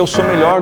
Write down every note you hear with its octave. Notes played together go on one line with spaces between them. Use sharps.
A1